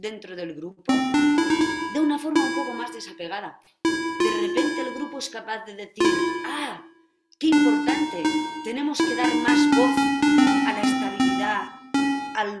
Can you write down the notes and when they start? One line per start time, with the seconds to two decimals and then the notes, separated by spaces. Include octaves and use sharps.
0.89 C4
1.14 D4
1.38 E4
1.50 D#4
1.61 E4
2.36 E4
3.84 E4
4.20 F4
4.57 E4
6.00 F4
6.05 E4
7.52 D4
7.88 D#4
8.26 D#4
9.00 E4
9.24 D#4
9.48 D4
9.72 C#4
9.97 C#4
10.23 D4
10.38 C4
10.47 C#4
10.83 C4
11.21 C4
11.94 C#4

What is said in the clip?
dentro del grupo de una forma un poco más desapegada. De repente el grupo es capaz de decir, ah, qué importante, tenemos que dar más voz a la estabilidad al